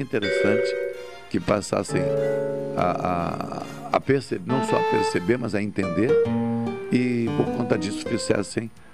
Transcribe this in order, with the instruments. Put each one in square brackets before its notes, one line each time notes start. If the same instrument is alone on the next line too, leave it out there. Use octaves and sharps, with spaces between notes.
[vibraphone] F#4 G4 A#4 B4 C#5
[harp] D3 G3 A3 C#4 G#4 A4
F#4 F#6 B6
[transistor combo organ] A3
A4
[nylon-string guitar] D5
A#4
A#2
G4
D3
B3
D#4
C5